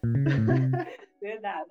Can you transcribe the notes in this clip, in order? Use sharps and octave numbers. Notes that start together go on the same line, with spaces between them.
A#2
C#3
C#3
A2
C3